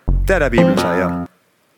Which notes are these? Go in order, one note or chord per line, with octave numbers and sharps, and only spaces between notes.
F#1
F3 C4
F2